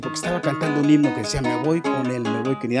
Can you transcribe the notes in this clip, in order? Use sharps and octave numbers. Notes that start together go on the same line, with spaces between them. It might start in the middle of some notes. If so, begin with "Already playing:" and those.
D#3
G#3 B3
D#3
G#3 B3
G#3
B3 D#4
G#3
B3 D#4
B2
G#3 C#4 G#4
B2
G#3 C#4 G#4
G#3